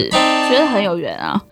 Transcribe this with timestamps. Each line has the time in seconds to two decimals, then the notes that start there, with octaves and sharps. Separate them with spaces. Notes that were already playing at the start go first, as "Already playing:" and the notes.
0.11 C4 D#4 D5 A5 B5